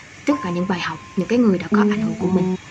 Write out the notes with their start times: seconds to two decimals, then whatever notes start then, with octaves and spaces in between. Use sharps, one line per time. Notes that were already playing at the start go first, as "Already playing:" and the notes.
0.32 C6
1.71 G#3
1.96 A3
2.21 F#3